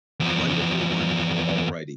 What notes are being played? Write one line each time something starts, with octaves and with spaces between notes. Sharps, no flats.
E2 F3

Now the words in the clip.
Wonderful, wonderful. All righty.